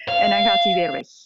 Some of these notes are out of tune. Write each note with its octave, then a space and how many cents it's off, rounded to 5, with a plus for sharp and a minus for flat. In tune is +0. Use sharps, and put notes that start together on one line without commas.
F5 -15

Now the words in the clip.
En dan gaat hij weer weg.